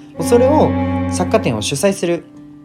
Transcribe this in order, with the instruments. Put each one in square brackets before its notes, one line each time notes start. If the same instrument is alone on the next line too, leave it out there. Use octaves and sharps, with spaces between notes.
[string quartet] F#2 C4 C#4